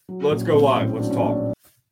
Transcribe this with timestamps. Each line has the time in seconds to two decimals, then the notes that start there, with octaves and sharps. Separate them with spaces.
0.09 F#3
0.31 A#1 C#4
0.53 A#1 C4
0.77 A2 C#4
0.99 F#3 D4
1.10 C#4
1.20 A#1 D4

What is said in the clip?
let's go live, let's talk.